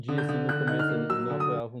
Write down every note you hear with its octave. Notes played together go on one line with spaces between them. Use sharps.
D3
G6
D3
D3 F#6
D#4 F#6
F6
A#3
F#3 E6
D3
D#6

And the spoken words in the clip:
dia, assim, no começo eles não apoiavam